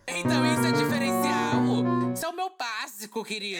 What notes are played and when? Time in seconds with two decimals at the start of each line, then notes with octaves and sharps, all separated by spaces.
0.09 F3
0.24 B2 D#4
0.41 A#3
0.56 B2 A#4
0.72 D3 A#3
0.88 A#2 F#3
1.05 F#4
1.21 D4
1.36 D#3
1.52 B2 B3
1.69 F#3
1.84 F4
2.00 F#3